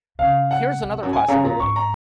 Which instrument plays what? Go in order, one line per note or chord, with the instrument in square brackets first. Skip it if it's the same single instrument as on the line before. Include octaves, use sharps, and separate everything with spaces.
[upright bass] C#3 [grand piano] F5
[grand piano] F#5
[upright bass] C3
F2
F#2
[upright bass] A#2 [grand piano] G#5
[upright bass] C#3 [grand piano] A#5
[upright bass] A#2 [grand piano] A#5
[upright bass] G#2 [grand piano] C#6
[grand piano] A#5